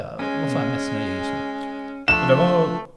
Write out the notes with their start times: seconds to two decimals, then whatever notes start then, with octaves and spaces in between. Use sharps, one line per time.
0.19 G#3 C#4
2.08 F3 A3 D4 F#5 E7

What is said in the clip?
jag, vad får jag Mm. mest nöje just nu? Så det var,